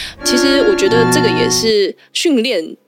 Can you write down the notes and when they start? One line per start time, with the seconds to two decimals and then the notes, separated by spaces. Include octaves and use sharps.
0.20 C#4 D4 F4 F6 G#6
0.84 B2 F3 F#4 A5 F6 A6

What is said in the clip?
其实我觉得这个也是训练。